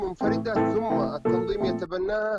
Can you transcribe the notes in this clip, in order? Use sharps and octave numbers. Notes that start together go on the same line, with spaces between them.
A2 E3 A3 C4
A2 E3 A3 C4 A4
C3 E3 A3 C4
A#2 F3 A#3 A4
A#2 F3 A3 C4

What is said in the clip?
منفردة ثم التنظيم يتبناها